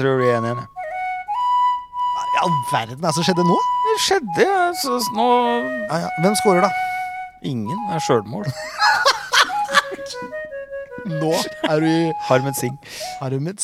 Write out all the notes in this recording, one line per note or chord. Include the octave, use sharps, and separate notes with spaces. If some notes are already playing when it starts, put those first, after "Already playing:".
C#6
F#5
D#5
F#5
G#5
B5
B5
B5
G#5
B5
G#5
F#5
F#5
F#5
C#6
B5
G#5
F#5
D#5
F#5
B5
G#5
D#5
D#5
F#5
G#5
C#5
C#5
C#5
B4
D#5
C#5
C#5
B4
C#5
D#5
F#5
G#5
D#5
F#5